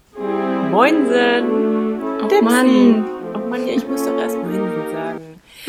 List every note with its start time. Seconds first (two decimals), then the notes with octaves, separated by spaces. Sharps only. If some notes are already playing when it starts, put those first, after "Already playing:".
0.16 G3 C4 E4 G#4
0.78 G3 C4 E4 G#4
1.40 A3 D4 F#4
2.01 C#4 E4 A4
2.62 C4 D#4 F#4
3.24 F3 A3 C4
3.85 A#3 C#4 F4 A4
4.47 A#3 D#4 G4 A#4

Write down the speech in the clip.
Moinsen. Oh Dipsy. Mann. Oh Mann, ja, ich muss doch erst Moinsen sagen.